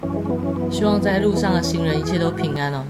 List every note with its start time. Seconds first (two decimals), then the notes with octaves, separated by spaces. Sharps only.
0.03 F#2 E3 C#4
0.17 G#3
0.25 C#4
0.30 B3
0.43 C#4
0.56 B3
0.83 B3
1.09 E2 E3 G#3
1.37 B3
1.63 C#4
1.76 C#4
1.90 F#4
2.03 G#4
2.15 G#2 E3 F#4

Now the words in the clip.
希望在路上的行人一切都平安哦。